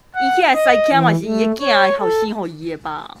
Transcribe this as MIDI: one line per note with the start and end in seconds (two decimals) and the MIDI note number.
0.15 0.39 78
0.54 0.90 75
0.92 1.15 52
1.24 1.52 57
1.61 1.94 73
2.00 2.24 69